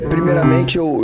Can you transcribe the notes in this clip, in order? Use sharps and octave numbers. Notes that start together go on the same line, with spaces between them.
D3
E3
D3
C3